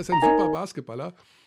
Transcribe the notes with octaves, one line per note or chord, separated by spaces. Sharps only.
A#5
D#4 A#4 C#5 G#5